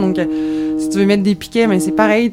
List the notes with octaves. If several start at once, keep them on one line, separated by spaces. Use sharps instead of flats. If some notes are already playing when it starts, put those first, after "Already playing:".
Already playing: D#3
D#3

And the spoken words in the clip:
Donc, euh, si tu veux mettre des piquets, ben, c'est pareil.